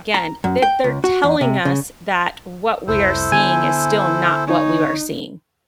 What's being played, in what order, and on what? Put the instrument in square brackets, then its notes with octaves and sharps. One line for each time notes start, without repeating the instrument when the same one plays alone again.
[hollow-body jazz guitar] A#5
F#2
G5
C#2
F#4
E2
C3
C#3
[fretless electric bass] F1 C2 [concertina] E4 A4 C5
[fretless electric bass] D3 B3 D4 [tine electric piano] G#5
[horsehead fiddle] D#4 [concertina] C#5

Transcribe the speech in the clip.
again, they're, they're telling us that what we are seeing is still not what we are seeing.